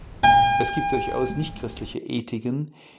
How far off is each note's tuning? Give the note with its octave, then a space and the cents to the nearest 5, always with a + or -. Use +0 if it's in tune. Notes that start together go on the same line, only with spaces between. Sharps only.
G5 +45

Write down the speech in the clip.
Es gibt durchaus nichtchristliche Ethiken,